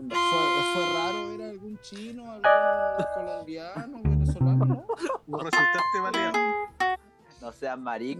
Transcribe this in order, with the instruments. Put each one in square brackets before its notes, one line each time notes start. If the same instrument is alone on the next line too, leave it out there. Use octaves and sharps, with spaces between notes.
[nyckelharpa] F4 C6
[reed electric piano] D5 D#5 G#5 F#6
[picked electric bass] D2
C3
[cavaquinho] F4
C6
E4
G#4
F#4